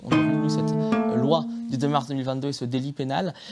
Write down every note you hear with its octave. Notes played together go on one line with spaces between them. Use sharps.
D#3 A3 D#4 C6
A#3